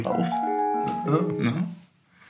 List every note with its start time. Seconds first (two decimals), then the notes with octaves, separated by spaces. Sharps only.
0.07 F#5
0.12 A#3 F5
0.32 G#5
0.43 D#4 F#5
0.47 G#4
0.58 G#5
0.74 A#3
1.06 D#4 G#4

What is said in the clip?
raus. Ja. Ne?